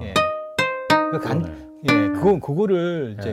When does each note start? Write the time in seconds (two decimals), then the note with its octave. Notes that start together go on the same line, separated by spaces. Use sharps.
0.16 D#5
0.58 C5
0.90 D#4
1.88 D4